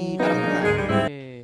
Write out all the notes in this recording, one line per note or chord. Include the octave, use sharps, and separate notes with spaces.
C#3 A#3 B3 D#4
B2
F#3 D4
D2 G#2 G#3 G#4
G3
G#2 G3 C4 E4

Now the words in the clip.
Karangtengah. oke